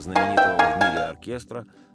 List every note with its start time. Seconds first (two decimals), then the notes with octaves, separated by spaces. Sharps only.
0.15 A#3 F5 G#5
0.37 E5 G5
0.59 A#3 F5 G#5
0.81 F5 G#5
0.97 F5